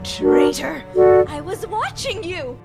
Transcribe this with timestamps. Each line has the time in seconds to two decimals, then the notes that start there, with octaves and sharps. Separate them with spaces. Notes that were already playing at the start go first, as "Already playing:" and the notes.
0.21 D4 F#4 A#4
0.94 F#4 A4 D5